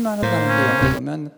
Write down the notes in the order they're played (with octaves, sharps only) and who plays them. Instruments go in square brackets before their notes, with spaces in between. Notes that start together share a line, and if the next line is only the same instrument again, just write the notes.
[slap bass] A2 [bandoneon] A#3 C5
[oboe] C#4
[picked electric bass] D1 C3